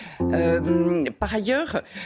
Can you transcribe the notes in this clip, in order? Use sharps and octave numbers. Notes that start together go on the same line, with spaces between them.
F2
E4